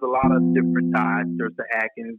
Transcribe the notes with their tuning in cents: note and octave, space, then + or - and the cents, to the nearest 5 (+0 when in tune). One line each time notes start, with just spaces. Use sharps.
F3 +0 B3 +35